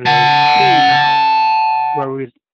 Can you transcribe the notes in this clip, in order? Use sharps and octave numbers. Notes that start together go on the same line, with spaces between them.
F#5 A5